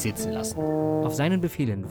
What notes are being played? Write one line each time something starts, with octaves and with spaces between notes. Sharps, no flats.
A3
D#3